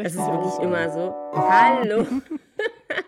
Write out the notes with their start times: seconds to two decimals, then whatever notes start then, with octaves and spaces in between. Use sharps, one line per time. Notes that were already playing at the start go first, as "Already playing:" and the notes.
0.17 D4 F#4 B4 E5
1.33 D#4 F#4 A#4 C5
1.60 B3 C5 E5 F5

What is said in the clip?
ist wirklich aus, immer Anni. so, hallo.